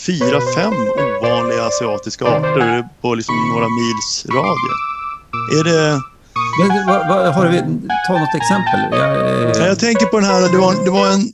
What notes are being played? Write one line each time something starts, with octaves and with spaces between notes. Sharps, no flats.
B2 B4 C#5
B4
C5
B4
C5
C5
B4 C#5
A#2 C5 D5
C3 D#3 C5 D5
C5 D5
F#5 G#5
C3 D#3 B5 C#6
B2 B5 C#6
C6 D6
C6 D6
D6 E6
A#2 D6 E6
A#2 C#6 D#6
B5 C#6
F#5 G#5
F5 G5
C3 D#3
F#5 G#5
G5 A5
A#2 G#5 A#5
A#5
G5 A5
C#5 D#5
A2 E3
B4 C#5
B4
C3 E3 C5
C#5
C5
B4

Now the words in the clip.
fyra, fem ovanliga asiatiska arter på liksom några mils radie. Är det... Men, vad, vad, har vi, ta något exempel. Jag, eh... jag tänker på den här, det var, det, var en,